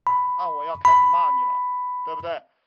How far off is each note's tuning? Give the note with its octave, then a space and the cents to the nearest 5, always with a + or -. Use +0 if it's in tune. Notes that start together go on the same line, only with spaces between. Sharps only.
B5 +10
B5 +10